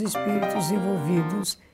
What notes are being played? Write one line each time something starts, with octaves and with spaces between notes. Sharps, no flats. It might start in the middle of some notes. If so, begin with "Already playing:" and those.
C3 D5 F5
D5 F5
G3
D#5 G5
G3 G5 A#5
A#3
D3
F3